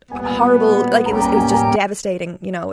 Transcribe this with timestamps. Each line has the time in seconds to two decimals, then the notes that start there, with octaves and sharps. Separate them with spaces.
0.11 A#2 G3 B3 G#5
1.06 G3 A#3 C#4 G4 A#5
1.22 A#5
1.37 G#5
1.54 A#5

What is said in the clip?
horrible like it was it was just devastating you know?